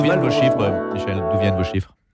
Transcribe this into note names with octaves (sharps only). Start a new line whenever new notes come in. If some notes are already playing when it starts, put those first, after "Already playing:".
Already playing: A2 D3 D4 E4
A3
B2 E4
A3 F#4
A3 A4
A2
A2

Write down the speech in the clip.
viennent vos chiffres, Michel? D'où viennent vos chiffres?